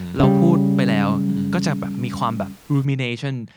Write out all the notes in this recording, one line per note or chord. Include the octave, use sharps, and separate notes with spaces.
C#3 G3